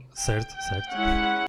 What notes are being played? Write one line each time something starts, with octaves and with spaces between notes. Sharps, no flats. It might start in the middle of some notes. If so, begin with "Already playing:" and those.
G5
G5
G#3 C#4 E4 F#5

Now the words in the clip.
Certo, certo.